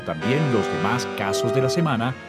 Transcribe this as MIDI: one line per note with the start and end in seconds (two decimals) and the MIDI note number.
0.22 1.40 55
0.22 1.40 59
1.23 1.81 67
1.23 1.81 76
1.23 1.81 87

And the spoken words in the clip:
también los demás casos de la semana